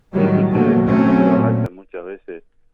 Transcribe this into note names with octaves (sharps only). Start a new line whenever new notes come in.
A2 D#3 F#3 G3
G#2 B2 F3 F#3 A3 A#3
F#3 A3 C4 C#4
A#2